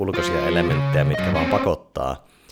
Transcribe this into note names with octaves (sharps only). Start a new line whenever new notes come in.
F4 C5
C#3
F#2 D#5
C4 C#4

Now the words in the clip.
ulkoisia elementtejä, mitkä vaan pakottaa,